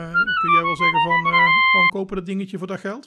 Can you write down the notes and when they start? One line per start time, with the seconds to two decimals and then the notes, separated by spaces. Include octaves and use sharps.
0.14 F6
0.26 F#6
0.37 E6
0.47 D6
0.63 C#6
0.79 C6
0.93 A#5
1.09 B5
1.24 C#6
1.32 C6
1.38 B5
1.46 C6